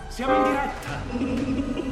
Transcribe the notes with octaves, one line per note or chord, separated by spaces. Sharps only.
G#3 C4 D#4 G4 C5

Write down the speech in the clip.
Siamo in diretta!